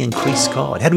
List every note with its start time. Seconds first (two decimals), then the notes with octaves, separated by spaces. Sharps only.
0.12 F3
0.17 E4
0.22 F4
0.27 C#4
0.33 D4